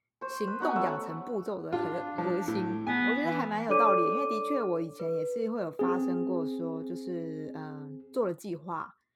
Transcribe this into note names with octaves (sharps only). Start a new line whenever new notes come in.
C5 C#6
B4
B3 D#4 F#4 F#5
A3 C#4 E5
D4 F4
F3
A2
B3 G#5
E3
D4 A4 C#5 D5 D6 D#7
B4
C4 G#4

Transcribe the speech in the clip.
行动养成步骤的核核心，我觉得还蛮有道理。因为的确我以前也是会有发生过，说就是嗯做了计划，